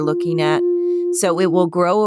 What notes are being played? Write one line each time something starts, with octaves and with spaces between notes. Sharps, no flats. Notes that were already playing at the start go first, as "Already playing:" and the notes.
F4
E4
F4
E4